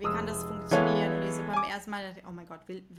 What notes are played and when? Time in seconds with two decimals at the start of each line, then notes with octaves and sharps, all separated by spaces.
0.04 F1 G#3 D#6 E6
0.71 E3 G#3 B3 A4 C#5 F5
1.53 G#5 D6